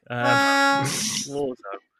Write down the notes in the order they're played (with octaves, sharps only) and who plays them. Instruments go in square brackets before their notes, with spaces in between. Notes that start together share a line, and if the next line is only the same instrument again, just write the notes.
[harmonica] C#4